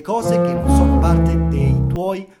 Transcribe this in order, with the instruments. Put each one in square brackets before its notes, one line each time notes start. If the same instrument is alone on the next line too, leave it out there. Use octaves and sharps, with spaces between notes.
[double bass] F3
D2 C#4
E3
C2